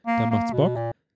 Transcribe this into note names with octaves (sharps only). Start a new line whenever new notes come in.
A#3
A#3
B2
A#2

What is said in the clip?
dann macht's Bock.